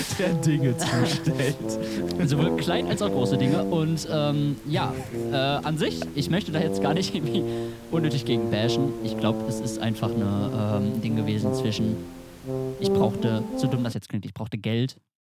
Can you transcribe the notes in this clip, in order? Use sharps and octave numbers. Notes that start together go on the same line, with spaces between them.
E3
E3
E3
C3
A2
F2
E2
F2
G2
A2
C3
A#2
E2
E2
F2
G2
A#2
A#2
A#2
A#2
A2
A#2
C3
C3
D3
C3
F2
C3
G3
A3
C4